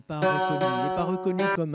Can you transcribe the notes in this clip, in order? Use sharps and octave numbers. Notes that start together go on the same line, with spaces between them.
F#3
F#3
G3